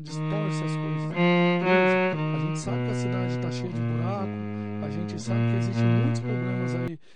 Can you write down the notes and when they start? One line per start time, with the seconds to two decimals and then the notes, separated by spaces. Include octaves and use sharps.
0.11 D#3
1.14 F3
1.64 F#3
2.16 D#3
2.68 B2
3.69 A#2
4.20 G#2
5.23 A#2
5.75 A#2
6.25 B2